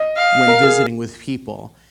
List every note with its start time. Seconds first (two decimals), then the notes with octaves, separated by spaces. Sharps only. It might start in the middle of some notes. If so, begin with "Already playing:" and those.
Already playing: D#5
0.17 F5
0.48 A#4
0.63 G#4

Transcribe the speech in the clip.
when visiting with people.